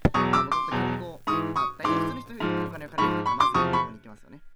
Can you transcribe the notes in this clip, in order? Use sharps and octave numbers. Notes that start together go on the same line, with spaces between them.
E2 B2 F#3 C#6 D#6
D6 E6
C6 D6
E2 B2 F#3
G#2 E3 C#6 D#6
C#6 D#6
G#2 E3 C6 D6
G#2 F3
G#2 F3 B5 C#6
B5 C#6
C6 D6
E2 C3 F3 C#6 D#6
B5 C#6